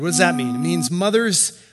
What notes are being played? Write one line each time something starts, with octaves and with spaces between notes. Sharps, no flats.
B3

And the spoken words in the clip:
What does that mean? It means mothers